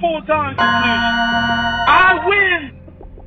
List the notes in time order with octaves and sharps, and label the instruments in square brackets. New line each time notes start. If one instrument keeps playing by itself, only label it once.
[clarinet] A#3 [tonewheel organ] F5 A#5 [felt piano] C6 G#6 [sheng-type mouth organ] F#6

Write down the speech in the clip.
foregone conclusion. I win.